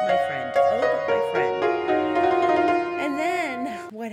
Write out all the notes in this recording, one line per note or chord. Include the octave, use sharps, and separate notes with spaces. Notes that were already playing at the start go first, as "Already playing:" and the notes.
Already playing: D#5 F#5
C#5 F5
C#5 F5
B4 D#5
A#4 C#5
F#4 A#4
F4 G#4
D#4 F#4
F4
F#4
F4
F4
D#4
F4
F4